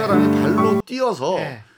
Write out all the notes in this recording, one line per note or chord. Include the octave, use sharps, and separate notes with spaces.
G2 D3 A3
A2 G3 C#6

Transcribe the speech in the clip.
사람이 발로 뛰어서 네.